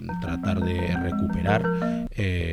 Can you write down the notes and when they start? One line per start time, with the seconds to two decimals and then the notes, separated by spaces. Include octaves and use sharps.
0.09 F3
0.27 C4
0.43 G#3
0.62 F3
0.79 F3
0.96 C4
1.12 G#3
1.30 F3
1.47 F3 A#4
1.64 F3 A#4
1.82 A#3 D#5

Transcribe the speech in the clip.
tratar de recuperar